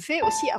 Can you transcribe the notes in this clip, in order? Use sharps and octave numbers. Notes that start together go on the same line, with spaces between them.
A5